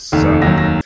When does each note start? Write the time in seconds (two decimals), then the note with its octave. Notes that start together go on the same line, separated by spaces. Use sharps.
0.12 F1 D#2 D#3
0.42 D#2 D#3 F#3 A#6
0.58 A#6